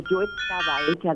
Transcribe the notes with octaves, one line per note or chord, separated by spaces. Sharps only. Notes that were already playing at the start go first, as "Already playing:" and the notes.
F6
F#6 A6 D#7
D6 F6 G6 A#6 F7 G7
G6 C#7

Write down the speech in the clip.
yo estaba hecha